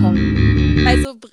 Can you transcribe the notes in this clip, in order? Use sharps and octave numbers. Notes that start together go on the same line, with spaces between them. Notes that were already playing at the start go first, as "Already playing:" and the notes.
Already playing: G#2 C4
D2
D2
D2
D2